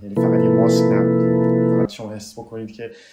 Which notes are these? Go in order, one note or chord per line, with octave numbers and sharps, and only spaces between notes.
C3 F3 A#3 E4 A4 B4